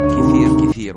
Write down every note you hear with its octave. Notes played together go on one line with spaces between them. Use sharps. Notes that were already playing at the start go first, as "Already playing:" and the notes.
Already playing: D2 C#5
C3 D#3